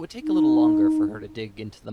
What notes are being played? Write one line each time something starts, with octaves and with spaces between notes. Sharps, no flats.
D#4